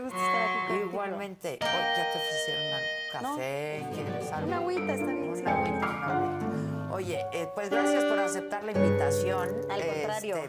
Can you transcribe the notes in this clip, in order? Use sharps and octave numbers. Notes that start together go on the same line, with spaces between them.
F#3 C6 C#6
A#3 D#5 G5
B2 D3 B3
G#2 C3 F3 C#4 D#4
C3 F#3 B3 A4 D5
D#2 B2 G4
G2 D#3 A3 A#3
B3 D#4 G4 C5
G2 A4 D7
A#3 D4 F4
F1 G#3 A4 G5 G#5 C#7
D6 F6 C7
G1 F4 F#5
G#1 A3
C#5 F#5
D4 G4
G2 C#3 G#4 C#5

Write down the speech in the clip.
gusto estar aquí contigo. Igualmente. Hoy ya te ofrecieron algo. Café, este, ¿quieres algo? Una agüita, está bien. Una sí, agüita, una agüita. Oye, eh, pues gracias por aceptar la invitación. Al contrario. Este,